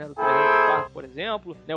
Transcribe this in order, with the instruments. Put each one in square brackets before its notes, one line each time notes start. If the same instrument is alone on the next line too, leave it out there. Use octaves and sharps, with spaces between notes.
[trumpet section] A#3 E4 G#4 A4 C5 G5